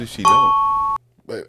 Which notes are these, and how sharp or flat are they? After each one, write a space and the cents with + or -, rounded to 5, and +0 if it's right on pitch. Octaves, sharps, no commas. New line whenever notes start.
A5 +0 C#6 +0